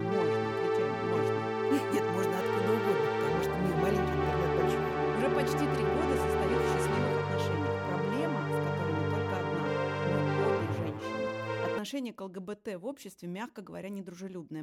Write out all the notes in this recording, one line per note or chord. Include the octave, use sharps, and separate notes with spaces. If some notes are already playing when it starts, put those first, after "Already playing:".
Already playing: A2 G4
A4
A#4
G4
D#2 D3 G4
F#4
A4
A4
A#4
G2 D3 A#4
C5
A#4
G4
A2
C5
A#4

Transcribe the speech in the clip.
Можно, отвечаем, можно. Нет, можно откуда угодно, потому что мир маленький, интернет большой. Уже почти три года состою в счастливых отношениях. Проблема, с которыми только одна мы обе женщины. Отношение к ЛГБТ в обществе, мягко говоря, недружелюбное.